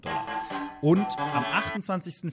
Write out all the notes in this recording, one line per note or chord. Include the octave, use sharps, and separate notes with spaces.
G#2
G#2
F#2
B2
C#3
D3
C#3
A2 A3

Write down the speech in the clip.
Dollar. Und am 28.